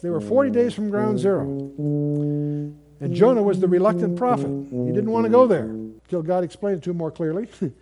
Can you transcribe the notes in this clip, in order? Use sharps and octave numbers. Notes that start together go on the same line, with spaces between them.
G#2
B2
C#3
D3
F3
F#3
F3
C#3
B2
A2
A2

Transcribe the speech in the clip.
They were 40 days from ground zero. And Jonah was the reluctant prophet. He didn't want to go there until God explained it to him more clearly.